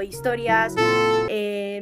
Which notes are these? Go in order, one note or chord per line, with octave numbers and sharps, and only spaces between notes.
C#3 A#4
F#3 E4 B4
A#2 C4 F4 A4